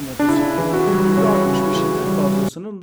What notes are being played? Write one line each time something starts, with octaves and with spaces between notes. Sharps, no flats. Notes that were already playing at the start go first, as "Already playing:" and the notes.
D4
C#3 E4
E3
F#4
G3
C#3 C#5
C#3
E3
G3